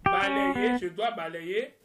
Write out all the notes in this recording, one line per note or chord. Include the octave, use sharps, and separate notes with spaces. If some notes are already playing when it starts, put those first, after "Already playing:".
G4
C#4
B3